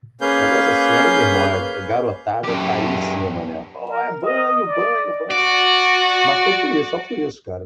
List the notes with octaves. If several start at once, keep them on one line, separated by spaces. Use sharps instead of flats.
A#3 C#4 G#4 B4 F5 G6
F#2 G4
A#4
D#5
D5
F#4 D5